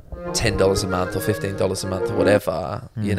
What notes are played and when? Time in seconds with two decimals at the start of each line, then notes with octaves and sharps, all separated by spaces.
0.09 F3
0.24 D#3 F4
0.34 F#4
0.40 D#3
0.55 F#2 F4
0.72 C#3 G#4
0.88 D#3 A#4
1.03 G#2 C5
1.19 D#3 C#5
1.36 D#3
1.52 F3
1.67 F3
1.83 A#2 C#5
1.99 A#2 A#4
2.15 F3 C#4